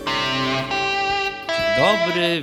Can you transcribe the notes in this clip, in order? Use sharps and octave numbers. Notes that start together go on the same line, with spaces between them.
C3
G4
E4